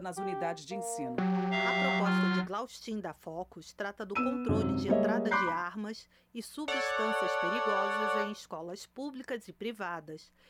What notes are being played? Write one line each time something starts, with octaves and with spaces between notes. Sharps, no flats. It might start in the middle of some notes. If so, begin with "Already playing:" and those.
G4
A#3
F#3 G4
E5 F5 A#5
F4 F6
B3 E6 D#7
G#1 F#2 C3
G3 G#3 A#3 C#5 D#5 E5
B5 C6 D6 F#6 G6 C7
B5
A4 C#5 D5 F#5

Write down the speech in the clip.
nas unidades de ensino. A proposta de Glaustin da Focus trata do controle de entrada de armas e substâncias perigosas em escolas públicas e privadas